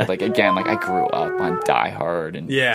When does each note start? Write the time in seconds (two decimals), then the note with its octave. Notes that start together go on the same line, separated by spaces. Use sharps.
0.16 F#4
0.30 D#5
0.44 C6
0.58 E4
0.70 F4
0.86 F#5
1.06 G#4
1.21 F#4
1.34 F#4
1.48 A4
1.61 G#5